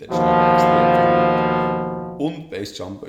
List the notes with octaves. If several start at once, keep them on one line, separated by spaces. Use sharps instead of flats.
D#2 B2 F3